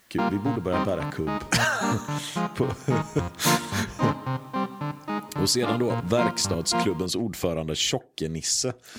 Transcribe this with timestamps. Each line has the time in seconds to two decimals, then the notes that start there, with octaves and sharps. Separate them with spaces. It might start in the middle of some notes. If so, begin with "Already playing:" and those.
0.18 G3 A#3 F4
0.45 A#2
0.72 G3 C4 D#4
1.00 D3
1.27 G#3 D#4
1.54 A#2
1.81 G3 A#3 D4
2.08 D3
2.36 F3 G#3
2.63 C3
2.90 D#3 G#3
3.18 F2
3.45 D3 F3 A#3 F4
3.72 G2
3.99 D3 G#3 C4 D#4
4.26 C3
4.54 G3 C4
4.81 D3
5.08 G#3 D#4
5.36 D3
5.62 G#3 D4 F4
5.90 A#2
6.17 F3 A#3 F4
6.44 G2
6.71 F3 A#3 F4